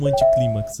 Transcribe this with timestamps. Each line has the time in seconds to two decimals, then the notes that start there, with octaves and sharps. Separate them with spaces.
0.05 C#5
0.13 G5
0.21 E5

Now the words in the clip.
o anticlímax,